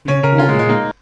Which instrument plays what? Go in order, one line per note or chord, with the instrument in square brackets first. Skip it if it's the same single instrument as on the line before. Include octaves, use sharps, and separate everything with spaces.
[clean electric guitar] C#3 [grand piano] C#5
[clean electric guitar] C#3 [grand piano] A#4
[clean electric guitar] C#4 [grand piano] F4
[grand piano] G#3
[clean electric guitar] A#2
[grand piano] G#3
[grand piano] A#3 [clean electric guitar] D#4